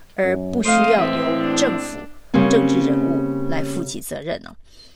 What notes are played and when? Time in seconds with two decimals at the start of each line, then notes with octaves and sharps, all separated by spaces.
0.24 F#2
0.65 F2 A3 C5 D#5 F5 D#6
0.97 A2 E3 G#3 C4 E5
1.42 D4
2.34 C#3 G3 A#3 C4 C#4